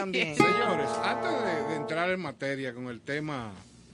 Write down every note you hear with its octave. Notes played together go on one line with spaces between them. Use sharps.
A#2 A3 G#4